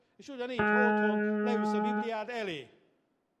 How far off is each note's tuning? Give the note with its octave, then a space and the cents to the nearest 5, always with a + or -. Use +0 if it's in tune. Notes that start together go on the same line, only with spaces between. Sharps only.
G#3 +25